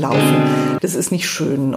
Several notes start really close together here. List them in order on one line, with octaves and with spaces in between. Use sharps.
G#3 D3 B2 C4